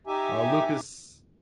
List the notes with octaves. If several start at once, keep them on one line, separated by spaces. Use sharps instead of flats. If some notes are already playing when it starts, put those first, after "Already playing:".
D#4 G4 E5 G#5